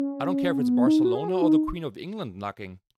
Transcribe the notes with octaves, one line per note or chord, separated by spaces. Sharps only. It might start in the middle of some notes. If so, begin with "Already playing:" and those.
Already playing: C#4
B3
D#4
F#4
G#4
F#4
D#4